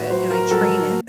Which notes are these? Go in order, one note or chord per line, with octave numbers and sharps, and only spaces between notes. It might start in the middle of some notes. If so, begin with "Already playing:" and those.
Already playing: A2 F#4 B4
F#3 C5
A#4
F#3 A4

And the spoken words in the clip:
it and I train mm-hmm.